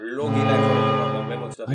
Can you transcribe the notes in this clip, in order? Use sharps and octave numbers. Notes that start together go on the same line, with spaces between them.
A2 C#3 C4